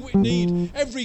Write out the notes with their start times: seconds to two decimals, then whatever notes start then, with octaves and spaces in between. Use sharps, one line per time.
0.14 G3
0.22 A#2
0.30 F3